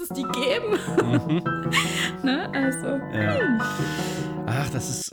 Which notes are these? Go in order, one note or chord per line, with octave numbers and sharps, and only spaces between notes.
F#3
E6
F#3 B5 D#6
F#1
F#1
A1
A1
A1
E2 E6 G6
E2
F#3
F#3
F#3
G1
B6
E3 F#6 A6
G1
G1
A6
E3 G6 B6
G1 F#6 A6
G1 D#6 F#6
D#2
F#3
D#2
F#3
D#2
F#3